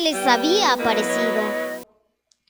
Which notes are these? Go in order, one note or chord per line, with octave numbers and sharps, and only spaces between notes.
G3 B3 G5
F#3 A#3 E4 B4 D#5
C#5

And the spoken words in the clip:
les había aparecido.